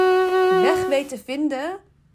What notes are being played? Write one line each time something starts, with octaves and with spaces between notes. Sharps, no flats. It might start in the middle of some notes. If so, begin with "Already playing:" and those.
Already playing: F#4
F#4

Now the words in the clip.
weg weet te vinden